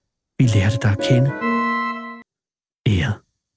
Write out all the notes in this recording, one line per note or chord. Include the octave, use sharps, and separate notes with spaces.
C4 C#4 E4
D#4 F4 B4 C#5
G3 A3 D#4 B4
A#3 E5 C6 E6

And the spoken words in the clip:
vi lærte dig at kende. Æret